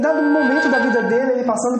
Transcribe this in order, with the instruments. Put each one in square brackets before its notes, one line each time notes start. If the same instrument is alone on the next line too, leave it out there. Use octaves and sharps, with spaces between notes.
[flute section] C#4 A#4 G6